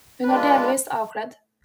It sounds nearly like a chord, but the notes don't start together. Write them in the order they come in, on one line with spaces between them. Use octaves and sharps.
B4 D4 G#3 F4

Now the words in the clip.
Hun var delvis avkledd,